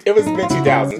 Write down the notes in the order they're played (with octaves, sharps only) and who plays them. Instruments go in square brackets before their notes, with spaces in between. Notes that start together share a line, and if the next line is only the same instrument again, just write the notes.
[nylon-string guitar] D4
D#4
E4
F4
[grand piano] C#3 [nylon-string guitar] E4 F#4
[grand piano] C#4 [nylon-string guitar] F4 G4